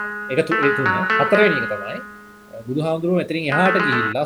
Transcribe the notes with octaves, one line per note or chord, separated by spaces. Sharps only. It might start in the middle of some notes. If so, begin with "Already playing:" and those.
Already playing: G#3
A3
G#3
F#3
A3
G#3
G#3
A3
G#3
A3